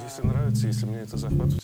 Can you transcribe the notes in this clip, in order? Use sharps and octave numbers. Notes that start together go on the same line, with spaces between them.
A#2 C#3 G#3 A3
C#2
F#1 D2 C#3 F3